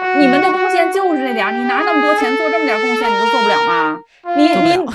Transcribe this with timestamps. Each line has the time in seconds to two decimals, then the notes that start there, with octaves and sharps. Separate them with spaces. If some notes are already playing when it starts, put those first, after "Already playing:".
Already playing: F#4
0.52 F#4
0.94 G4
1.76 G#4
2.18 A4
3.01 A#4
4.26 F4